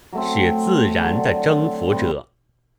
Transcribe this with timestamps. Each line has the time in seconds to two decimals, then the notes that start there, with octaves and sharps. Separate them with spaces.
0.13 F#3 A3 C4
1.01 D3 F#3 A3
1.90 C3 G3 C4